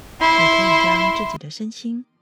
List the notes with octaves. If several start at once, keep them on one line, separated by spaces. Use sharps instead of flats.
E4 C6